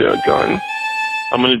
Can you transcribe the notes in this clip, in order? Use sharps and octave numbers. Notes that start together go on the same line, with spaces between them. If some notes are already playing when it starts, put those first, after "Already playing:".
G5
G#5
A5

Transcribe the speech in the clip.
a gun. I'm going to